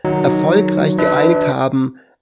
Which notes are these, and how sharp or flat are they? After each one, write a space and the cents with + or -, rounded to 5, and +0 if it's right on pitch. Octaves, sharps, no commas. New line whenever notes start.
D#3 -15 F#3 +0 D#4 +0
D4 +0 B4 +20 E5 -40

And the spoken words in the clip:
erfolgreich geeinigt haben,